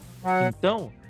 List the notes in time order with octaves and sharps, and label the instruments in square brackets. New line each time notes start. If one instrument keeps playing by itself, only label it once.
[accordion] F#3 [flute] F#5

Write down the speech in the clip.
Então,